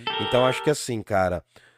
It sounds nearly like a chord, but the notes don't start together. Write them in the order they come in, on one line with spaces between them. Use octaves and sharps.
A4 G4 A#4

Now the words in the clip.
Então acho que assim, cara,